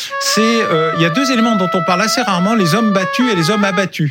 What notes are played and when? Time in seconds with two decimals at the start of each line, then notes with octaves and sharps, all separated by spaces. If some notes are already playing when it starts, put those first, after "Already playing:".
0.12 C#5
0.25 C#5
0.33 D5
0.53 D5
0.74 E5
0.94 D5
1.15 E5
1.35 E5
2.18 F#5
2.28 D5
2.39 E5
2.59 D5
2.91 D5
3.00 C#5
3.21 A4
3.34 A4
3.42 G#4
3.62 A4
3.72 G#4